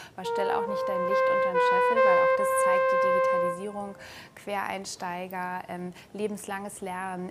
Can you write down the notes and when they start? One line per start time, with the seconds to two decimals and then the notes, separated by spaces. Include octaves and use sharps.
0.24 A#4
0.67 C5
1.10 C5
1.54 B4
1.96 C5
2.38 C5